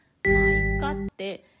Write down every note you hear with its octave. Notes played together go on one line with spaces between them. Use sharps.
G#1 G3 G4 B6